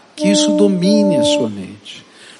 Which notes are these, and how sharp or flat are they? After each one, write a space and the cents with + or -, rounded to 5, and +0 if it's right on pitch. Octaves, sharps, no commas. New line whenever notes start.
D4 +40
D4 +0